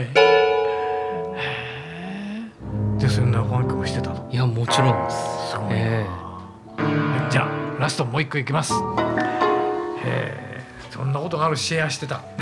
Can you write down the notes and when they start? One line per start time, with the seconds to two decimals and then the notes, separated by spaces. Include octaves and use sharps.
0.16 A4 A#4 C#5 F#5 G#5 B5
2.61 C2 G#2
3.58 F2 C3 G3
4.68 D#2 A#2 E3
6.78 A2 D3 D#3
8.69 D#1 A#5 D6
8.97 E4 F#4 D#5
9.17 D#4 F#5 A6
9.41 F4 F#4 G#4